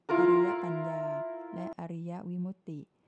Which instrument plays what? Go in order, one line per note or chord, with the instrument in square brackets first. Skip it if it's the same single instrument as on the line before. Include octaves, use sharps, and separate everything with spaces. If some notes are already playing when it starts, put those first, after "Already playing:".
[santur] E4 F4 A#4 A#5